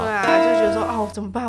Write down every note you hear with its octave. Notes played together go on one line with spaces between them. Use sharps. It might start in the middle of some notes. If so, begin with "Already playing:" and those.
A#3 E4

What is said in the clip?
对啊，就觉得说，哦，怎么办？